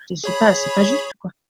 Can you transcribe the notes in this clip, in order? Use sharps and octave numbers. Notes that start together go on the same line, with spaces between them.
G#4 C#5 B5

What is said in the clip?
C'est pas, c'est pas juste, quoi.